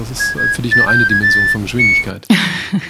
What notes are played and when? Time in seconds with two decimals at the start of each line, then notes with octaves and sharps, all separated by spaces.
0.20 G#6
0.37 G#6
0.71 A6
0.88 G6
1.10 G#6
1.22 A6
1.79 C#7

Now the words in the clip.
das ist äh, für dich nur eine Dimension von Geschwindigkeit.